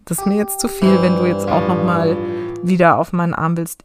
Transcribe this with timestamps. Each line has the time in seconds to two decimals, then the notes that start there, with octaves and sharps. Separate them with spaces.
0.18 G4
0.82 G2 E3 C5
1.47 A2 F3 F4